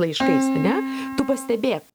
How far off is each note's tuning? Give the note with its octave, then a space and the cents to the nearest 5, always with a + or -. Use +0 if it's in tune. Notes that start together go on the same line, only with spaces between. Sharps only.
C4 +30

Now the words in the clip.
laiškais ane? Tu pastebėk